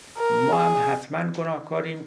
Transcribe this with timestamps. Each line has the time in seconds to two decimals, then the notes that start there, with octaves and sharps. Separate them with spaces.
0.18 A#4
0.52 G#4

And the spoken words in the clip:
ما هم حتما گناهکاریم.